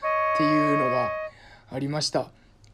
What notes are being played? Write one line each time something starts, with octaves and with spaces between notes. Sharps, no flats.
C#5 D#5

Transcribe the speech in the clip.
ていうのがありました。